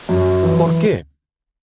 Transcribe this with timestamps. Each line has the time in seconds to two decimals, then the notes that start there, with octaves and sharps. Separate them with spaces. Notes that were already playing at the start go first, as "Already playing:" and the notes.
0.09 F#2
0.43 E3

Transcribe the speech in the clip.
¿Por qué?